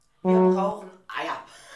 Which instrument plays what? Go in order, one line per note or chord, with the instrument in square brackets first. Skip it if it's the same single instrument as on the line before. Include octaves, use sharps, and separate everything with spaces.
[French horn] F#3